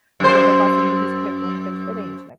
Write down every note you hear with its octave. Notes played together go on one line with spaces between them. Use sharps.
F#2 C5